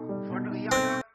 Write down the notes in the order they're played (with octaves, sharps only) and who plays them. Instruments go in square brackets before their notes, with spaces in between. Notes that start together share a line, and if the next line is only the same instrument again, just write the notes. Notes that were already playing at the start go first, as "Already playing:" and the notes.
Already playing: [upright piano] B2 D#4 A4
G3
B2
D#4
[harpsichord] C4 [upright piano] A4